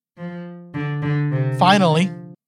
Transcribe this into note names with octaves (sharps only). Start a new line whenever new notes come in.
F3
D3
D3
C3
D3
F3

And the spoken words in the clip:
Finally,